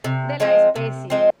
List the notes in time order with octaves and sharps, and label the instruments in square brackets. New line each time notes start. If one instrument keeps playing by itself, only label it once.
[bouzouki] C3
F3 G#3 C4
C3
F3 G#3 C4